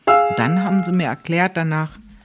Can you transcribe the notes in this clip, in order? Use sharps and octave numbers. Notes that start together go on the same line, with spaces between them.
G#4 F5 E6